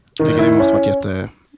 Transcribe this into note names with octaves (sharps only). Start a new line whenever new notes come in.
D#3
E4
C#4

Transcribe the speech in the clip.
Vilket det eh. måste varit jätte